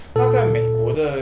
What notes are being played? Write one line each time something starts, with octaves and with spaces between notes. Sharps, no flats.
A#2 A4